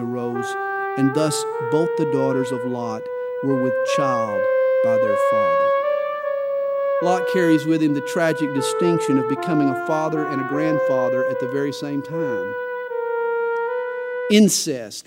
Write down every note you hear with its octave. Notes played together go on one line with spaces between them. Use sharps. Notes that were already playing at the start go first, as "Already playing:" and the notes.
Already playing: F#4
G4
A4
A#4
B4
B4
C5
C#5
C5
C#5
D5
C#5
B4
B4
A4
F4
F#4
C5
B4
B4
A#4
B4